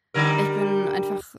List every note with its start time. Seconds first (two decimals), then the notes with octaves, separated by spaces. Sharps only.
0.14 D3 G3 A#4